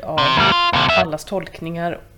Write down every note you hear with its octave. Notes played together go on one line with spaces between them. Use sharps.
C3
D2 G3
F4
D#2 C3
F#2 E5